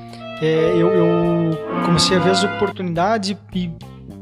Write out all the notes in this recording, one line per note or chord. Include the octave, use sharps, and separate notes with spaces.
E5
A4 D#5
F3 B3 C#4 E4
B4 F5